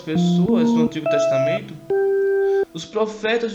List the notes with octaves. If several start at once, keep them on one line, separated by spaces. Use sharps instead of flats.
F3
A#3
E5
G4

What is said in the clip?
pessoas no Antigo Testamento, os profetas